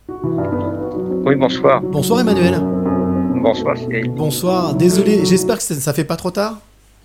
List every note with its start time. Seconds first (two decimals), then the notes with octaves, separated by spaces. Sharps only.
0.09 F#4
0.24 E3
0.38 G2
0.52 B3
0.67 B3
0.81 F#4
0.96 F#3
1.11 C4
1.25 C4
1.40 F#3
1.55 F#3
1.69 F#3
1.83 F#3
1.98 F#3
2.12 F#3
2.27 F#2
2.42 F#2
2.56 F#2
2.71 C4
2.85 F#2
3.01 C4
3.15 C4
3.30 B2
3.43 B2
3.58 A3
3.73 A3
3.88 B2
4.03 B2
4.16 B2
4.32 B2
4.47 E4
4.61 F#3
4.75 F#3
4.90 A3
5.05 F#3
5.19 F#3
5.34 F#3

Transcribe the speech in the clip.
Oui, bonsoir. Bonsoir, Emmanuel. Bonsoir, Cyril. Bonsoir. Désolé, j'espère que ça, ça fait pas trop tard.